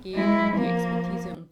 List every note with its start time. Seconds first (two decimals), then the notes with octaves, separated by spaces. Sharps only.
0.14 G#3 E4
0.56 F3 A#3